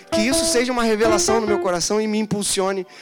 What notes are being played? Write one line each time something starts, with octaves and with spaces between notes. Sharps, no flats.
E4
E4
E4
F4
G4
F4